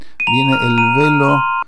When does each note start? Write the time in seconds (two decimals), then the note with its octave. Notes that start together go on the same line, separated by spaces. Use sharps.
0.20 D#7
0.27 A#5 F7
0.52 F6
0.78 A#5 D#7
1.04 F6
1.29 C6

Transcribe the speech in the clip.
viene el velo